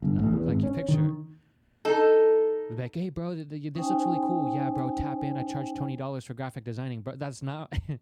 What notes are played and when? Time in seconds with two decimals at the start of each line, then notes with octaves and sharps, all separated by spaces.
0.02 G1
0.19 A1
0.33 E2
0.48 G#1
0.63 C#4
0.88 D#3
1.85 D#4 A4
3.75 C#4 D#4 C5 G5 G#5